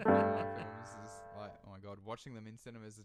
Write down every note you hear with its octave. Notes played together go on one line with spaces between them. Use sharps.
G2 A3